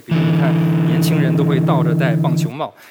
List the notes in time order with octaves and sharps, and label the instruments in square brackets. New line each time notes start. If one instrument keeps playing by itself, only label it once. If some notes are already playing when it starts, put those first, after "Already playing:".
[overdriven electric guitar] D3 E3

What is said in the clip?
比如你就看，年轻人都会倒着戴棒球帽。